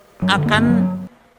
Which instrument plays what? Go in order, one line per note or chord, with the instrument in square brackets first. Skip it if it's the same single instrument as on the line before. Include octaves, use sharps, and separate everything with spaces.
[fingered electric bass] G2 F#3
D3
A#3
G2 B3
G2 F#3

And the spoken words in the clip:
akan